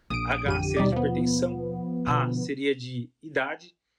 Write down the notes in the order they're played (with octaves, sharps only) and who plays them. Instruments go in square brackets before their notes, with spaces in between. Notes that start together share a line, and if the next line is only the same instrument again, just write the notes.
[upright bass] A#1 [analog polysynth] D#6 D7
[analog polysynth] A1 G4 D#7 [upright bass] F2 D3
[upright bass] D#2 B2 [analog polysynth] G3 D#4 D5
[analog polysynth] F3 B3
[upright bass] B2 D3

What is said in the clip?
H seria de hipertensão, A seria de idade,